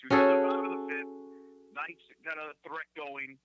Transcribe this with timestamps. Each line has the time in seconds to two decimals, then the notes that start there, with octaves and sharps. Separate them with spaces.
0.10 C#4 F#4 G#4 A4